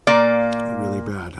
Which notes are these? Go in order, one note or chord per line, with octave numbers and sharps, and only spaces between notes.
A#2 A#3 D5